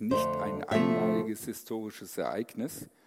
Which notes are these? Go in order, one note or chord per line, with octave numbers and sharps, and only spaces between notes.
F2 D3 A3 C5
D2 C3 F3 A3 E5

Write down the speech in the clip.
nicht ein einmaliges historisches Ereignis.